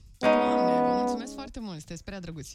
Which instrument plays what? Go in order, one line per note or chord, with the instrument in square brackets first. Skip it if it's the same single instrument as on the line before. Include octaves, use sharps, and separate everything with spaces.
[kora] G#3 C#4 D#4 [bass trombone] B3